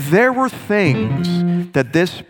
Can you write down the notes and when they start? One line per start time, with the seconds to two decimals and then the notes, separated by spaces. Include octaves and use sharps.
0.86 C3
0.94 A3
1.02 A2
1.10 C#3
1.18 F3